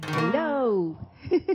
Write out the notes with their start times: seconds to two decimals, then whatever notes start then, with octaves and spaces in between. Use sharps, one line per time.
0.03 G#2
0.08 D#3
0.13 B2
0.18 A#3